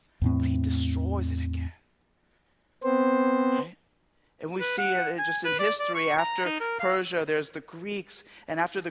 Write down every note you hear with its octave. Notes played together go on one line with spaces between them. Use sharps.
E2 A2 C4
B3 C4 C5
B4
F#5
G#5
B4
D5
D5
C#6
A#5
D#4
A#4
F5